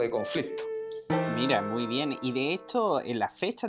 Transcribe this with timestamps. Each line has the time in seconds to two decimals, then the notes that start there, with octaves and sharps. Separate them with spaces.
0.16 D5
0.46 A4
1.10 E3 A3 D#4 G4 A4 A#4 C5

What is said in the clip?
de conflicto. Mira, muy bien. Y de hecho, en la fecha